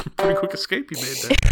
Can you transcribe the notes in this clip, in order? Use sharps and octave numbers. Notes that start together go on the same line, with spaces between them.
G3